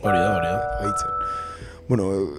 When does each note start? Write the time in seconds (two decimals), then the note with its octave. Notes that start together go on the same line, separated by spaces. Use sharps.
0.03 A#4 D5 F#5 D6 E6 F#6
0.84 E6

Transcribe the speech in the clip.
Hori da, hori da. Gehitzen. Bueno,